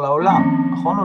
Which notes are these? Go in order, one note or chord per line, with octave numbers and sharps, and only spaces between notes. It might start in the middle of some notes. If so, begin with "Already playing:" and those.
D#3 F3 A#3 C4 C#4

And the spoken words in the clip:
לעולם, נכון או